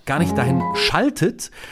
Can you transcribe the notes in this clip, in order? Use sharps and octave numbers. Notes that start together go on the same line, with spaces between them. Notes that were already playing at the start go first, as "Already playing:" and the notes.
F#2
G#3
F3
B5
G#4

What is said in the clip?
gar nicht dahin schaltet,